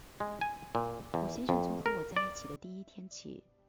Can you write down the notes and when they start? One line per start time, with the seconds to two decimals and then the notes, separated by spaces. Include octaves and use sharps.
0.20 G#3
0.41 G#5
0.75 A#2
1.14 E2
1.49 F2
1.86 A#4
2.16 D5